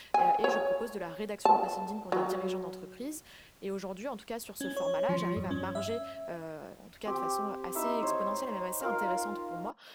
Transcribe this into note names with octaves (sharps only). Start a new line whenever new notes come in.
G#5
C#5
A5
F#3
C#4
C#5
F3
G2
C#4
E5
C4 G4
D#4 E4 E5
D#4 C5 C#5
F4 A#4 F5